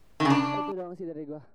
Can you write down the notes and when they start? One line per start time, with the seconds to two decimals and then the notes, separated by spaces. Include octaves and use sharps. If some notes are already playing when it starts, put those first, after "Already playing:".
0.20 D#3
0.25 C#3
0.30 D4